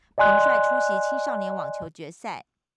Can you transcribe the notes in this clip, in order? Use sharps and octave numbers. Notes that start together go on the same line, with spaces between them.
D5 D#5 G#5 C6 F#6